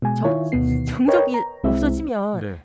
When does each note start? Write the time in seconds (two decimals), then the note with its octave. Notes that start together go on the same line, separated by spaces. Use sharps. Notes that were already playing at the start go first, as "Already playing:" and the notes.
0.02 B2 G#3 G#5
0.24 D#3 E4 F4 C#5
0.52 D2 B2 D#3 B3 C7
1.08 A#4 B4 C#5 D#5 G5
1.34 A#5
1.64 C2 G#3 C4 E4 E5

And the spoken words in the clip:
정, 정적이 없어지면 네.